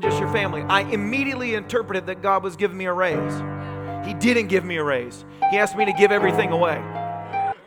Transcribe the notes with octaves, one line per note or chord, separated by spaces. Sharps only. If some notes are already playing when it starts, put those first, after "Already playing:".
G#1 G2 D3 A4
G1 G2 D3 D#5
F5
G5
G5
G#5
G5
G#2 E3 G#3 F#5
F5
G5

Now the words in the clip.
just your family. I immediately interpreted that God was giving me a raise. Yeah. He didn't give me a raise, He asked me to give everything away